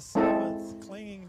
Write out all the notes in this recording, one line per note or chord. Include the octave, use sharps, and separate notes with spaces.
G#3 C4 E4 A4